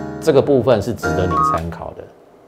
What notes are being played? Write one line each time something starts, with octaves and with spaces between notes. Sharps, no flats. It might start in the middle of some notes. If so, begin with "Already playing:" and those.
Already playing: D#2 C#3 G#3
D#2 C#3 A#3 D#4 F6
C#6
D#6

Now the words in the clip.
这个部分是值得你参考的。